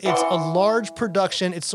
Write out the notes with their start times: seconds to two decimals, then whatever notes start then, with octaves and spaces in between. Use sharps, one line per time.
0.06 E3 F#5 C6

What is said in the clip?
it's a large production. It's